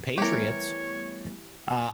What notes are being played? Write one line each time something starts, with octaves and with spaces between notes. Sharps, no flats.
E3 G3 A3 B3 G4 A#4 C#5 D5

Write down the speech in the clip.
patriots. Uh,